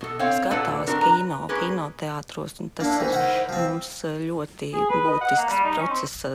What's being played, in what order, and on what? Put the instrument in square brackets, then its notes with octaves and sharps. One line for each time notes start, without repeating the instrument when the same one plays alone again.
[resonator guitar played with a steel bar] B2 A4
C4 C#5 F5
A#2 D4 A4 B4 D5 F#5
C4 D4 F#4 A#4
B4 A#5
A#3 C#4 G#4 B4
[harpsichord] A#3 E4 [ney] D4
[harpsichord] D#3 E3 [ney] C5
[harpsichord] D#3 E4 F#5
F3 C4
[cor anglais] G#4
B4
D#5
F#5
A#3
G3
D#4
C#4
C4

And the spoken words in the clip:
Skatās kino, kinoteātros. Tas ir mums eh, ļoti būtisks process.